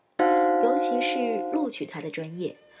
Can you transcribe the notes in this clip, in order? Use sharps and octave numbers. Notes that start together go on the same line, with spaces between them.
D4 D#4 F#4 C5 F5 F#5